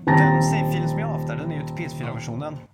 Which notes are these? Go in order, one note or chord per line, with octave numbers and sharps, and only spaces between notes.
D#1 C4 A5 A#5 A6 A#6